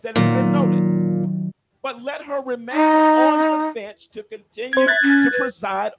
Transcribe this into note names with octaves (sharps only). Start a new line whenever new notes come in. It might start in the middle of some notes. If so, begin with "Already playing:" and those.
A#2 D#3 F#3 F4
D#4
C4 C5 G#6
E5 F#6 G#6 A6
C#4
B4